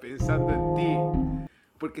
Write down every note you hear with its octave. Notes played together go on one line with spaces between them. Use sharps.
G#2 C3 D#3 F3
D#3 C4
B3 C4